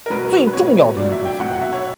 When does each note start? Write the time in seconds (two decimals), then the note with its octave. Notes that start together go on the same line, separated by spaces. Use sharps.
0.06 A#4
0.10 B2 F#3 B4
0.47 B4
0.53 B2 F#3 C#5
0.97 A#2 F#3 D5
1.12 E5
1.25 G5
1.40 B2 F#3 F#5
1.53 F#5
1.62 E5
1.73 C#5